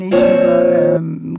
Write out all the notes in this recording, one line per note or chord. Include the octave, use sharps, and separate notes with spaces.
A#2 F3 C4 C#5